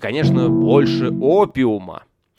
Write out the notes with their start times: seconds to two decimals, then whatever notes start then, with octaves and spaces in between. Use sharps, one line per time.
0.22 C#3 F3 F#3 A#3 E4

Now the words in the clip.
конечно, больше опиума.